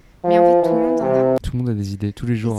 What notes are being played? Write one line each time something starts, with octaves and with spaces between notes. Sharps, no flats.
F3
E3
C3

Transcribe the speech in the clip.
mais en fait, tout le monde en a. Tout le monde a des idées, tous les jours.